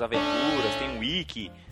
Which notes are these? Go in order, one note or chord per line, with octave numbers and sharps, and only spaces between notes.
A3 C#4 D4